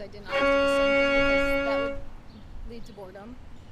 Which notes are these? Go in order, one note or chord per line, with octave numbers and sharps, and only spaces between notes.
C#4 C#5